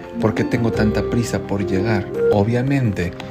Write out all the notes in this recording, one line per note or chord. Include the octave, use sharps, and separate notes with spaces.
A#3
C4
D4
F4
A#4
G4
F4
G4
A#4